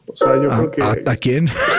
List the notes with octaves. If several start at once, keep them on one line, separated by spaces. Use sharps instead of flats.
E4 A#4 C5 C#5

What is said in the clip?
O sea, yo creo que... ¿A, quién?